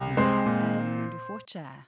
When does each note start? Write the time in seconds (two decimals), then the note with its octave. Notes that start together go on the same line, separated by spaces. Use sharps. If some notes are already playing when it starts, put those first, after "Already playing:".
Already playing: C2
0.17 G#3 C4 C5
0.46 A#2